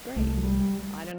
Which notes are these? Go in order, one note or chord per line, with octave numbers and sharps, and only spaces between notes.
C2 A3
F#3
G3